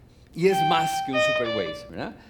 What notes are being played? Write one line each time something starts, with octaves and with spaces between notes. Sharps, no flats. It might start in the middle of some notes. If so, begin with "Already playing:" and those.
G5
D#5
D5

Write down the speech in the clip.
y es más que un. ¿verdad?